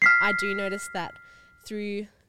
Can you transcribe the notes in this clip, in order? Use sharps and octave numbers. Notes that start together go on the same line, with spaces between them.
F6 B6 C7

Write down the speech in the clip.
I do notice that through